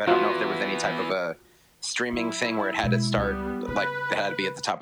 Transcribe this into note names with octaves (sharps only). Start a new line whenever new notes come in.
E3 B3 F4 F#4
F#3 E4
B2 G#3
C#2 G3 B3
C#3 B4